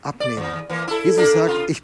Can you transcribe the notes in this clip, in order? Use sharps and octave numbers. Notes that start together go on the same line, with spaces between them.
D5
D#2
E3 A#3
E4 A4
A#3 D4
C3 F4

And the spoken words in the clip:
abnehmen. Jesus sagt, ich